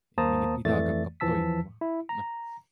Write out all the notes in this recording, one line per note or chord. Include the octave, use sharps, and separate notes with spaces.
D#2 A#3 C5 A5 A#5 D#6
F2 E3 A3 D5 A6
E2 E3 F3 A5 E6 B6
E4
A#5